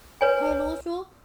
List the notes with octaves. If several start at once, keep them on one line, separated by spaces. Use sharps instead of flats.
B4 C#5 G#5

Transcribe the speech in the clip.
凯罗说